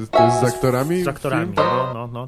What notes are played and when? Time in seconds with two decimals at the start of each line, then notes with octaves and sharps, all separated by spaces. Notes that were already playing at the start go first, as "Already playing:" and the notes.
0.13 F#4 E5 G#5
1.57 F#3 B3 C5 D#5